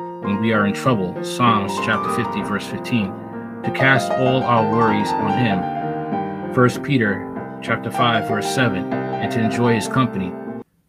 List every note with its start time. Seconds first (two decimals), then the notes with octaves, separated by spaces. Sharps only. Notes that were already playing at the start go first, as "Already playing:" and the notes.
Already playing: F3 A#5
0.22 A#3 C6
0.33 A#5
0.53 D#3
0.85 D#3
1.16 F3
1.47 G2
1.69 A#5
1.77 F1 C6
1.93 D6
2.04 D#6
2.08 D#2 D6
2.24 A#5
2.40 C2
2.70 F3
3.01 A1
3.32 A#3
3.64 F3 G5
3.79 D#5
3.95 G2 F5
4.10 D#5
4.26 D#2 F5
4.41 G5
4.57 D#3 A5
4.73 C6
4.81 A5
4.88 F2 A#5
5.00 A#5
5.09 A5
5.19 D3
5.29 G5
5.50 D#2 F5
5.63 G5
5.75 F5
5.81 D#3
6.12 G2 G5
6.43 F3
6.74 C3
7.05 F1
7.36 C2
7.67 C2
7.94 G5
7.98 D#3 F5
8.14 F5
8.29 G3 F5
8.45 G5
8.60 C3
8.92 C2
9.12 G5
9.22 C3 F5
9.43 F5
9.53 C2
9.64 A5
9.85 A3
10.16 C3
10.46 A#2